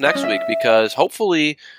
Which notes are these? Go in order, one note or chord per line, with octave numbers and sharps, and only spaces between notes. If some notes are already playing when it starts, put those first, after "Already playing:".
D#5
C#4
E5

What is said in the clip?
next week because hopefully